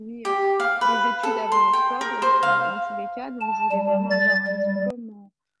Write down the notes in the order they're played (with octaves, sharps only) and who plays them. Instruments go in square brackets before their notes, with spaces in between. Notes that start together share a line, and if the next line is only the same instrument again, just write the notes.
[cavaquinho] G4
F5
B4
A4
C6
G5
A#4
C5
F5
[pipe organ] A5
G3
A6
G3